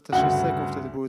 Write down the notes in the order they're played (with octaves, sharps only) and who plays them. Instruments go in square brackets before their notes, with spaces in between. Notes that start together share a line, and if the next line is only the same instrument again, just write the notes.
[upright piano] D2 G2 C#3 [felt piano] F#4 F#5